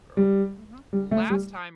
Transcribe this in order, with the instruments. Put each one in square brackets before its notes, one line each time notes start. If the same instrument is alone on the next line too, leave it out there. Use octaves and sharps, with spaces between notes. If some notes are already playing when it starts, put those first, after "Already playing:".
[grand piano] G3
G3
A3
G3